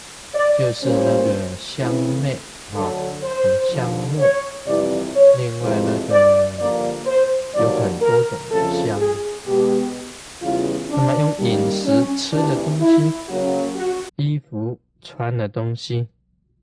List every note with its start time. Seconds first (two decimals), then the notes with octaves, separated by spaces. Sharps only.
0.35 D5
0.83 A#2 G3 A#3 C#4 C5
1.79 C#3 E3 A3 C4
2.75 D2 D3 F#3 A4
3.23 C5
3.70 D#2 D3 F3
4.19 C#5
4.66 F2 C3 E3 G3 D5
5.15 C#5
5.62 F2 C3 E3 G#3 C5
6.10 D5
6.58 G2 D3 F3 A#3 D5
7.06 C5
7.54 G2 D#3 F#3 A#3 D5
8.02 A#4
8.49 F2 C#3 F3 A3 A4
8.97 G#4
9.46 B2 G#3 B3 G4
10.41 E2 C#3 E3 G3 F4
10.90 D4
11.37 F#2 D#3 G3 A#3
11.85 C#4
12.32 D2 C3 E3 D4
12.81 E4
13.28 C#3 F#3 A#3 C#4 F#4
13.76 F#4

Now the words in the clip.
就是那个香妹啊，我们香末。另外，那个有很多种的香啊。那么，用饮食吃的东西、衣服穿的东西，